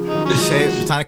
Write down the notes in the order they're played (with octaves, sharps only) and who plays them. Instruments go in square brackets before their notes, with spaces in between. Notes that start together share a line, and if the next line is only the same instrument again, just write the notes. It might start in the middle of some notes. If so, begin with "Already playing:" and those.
Already playing: [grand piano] C#3 F3
[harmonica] D#4
[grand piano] D#3 F#3
[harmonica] C#4
[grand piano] F3 G#3 [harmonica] D#4
[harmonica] F#4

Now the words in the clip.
Şey bir tane